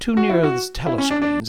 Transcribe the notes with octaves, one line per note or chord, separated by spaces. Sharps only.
F#4
E4
F#4
E4
C#4
D4
D4